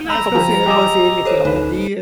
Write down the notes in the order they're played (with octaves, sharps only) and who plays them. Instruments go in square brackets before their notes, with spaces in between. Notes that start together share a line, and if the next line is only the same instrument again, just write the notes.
[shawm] A#5 [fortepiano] B5 [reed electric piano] E6
[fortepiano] F3 G4
[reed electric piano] G4 D#5 E6 [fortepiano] G#4 D6
[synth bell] A4 C5 C#5
[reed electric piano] D2 B4 [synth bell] D#4